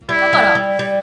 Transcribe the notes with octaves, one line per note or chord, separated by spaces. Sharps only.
G3 E4
G3
G3
G3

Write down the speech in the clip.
だから、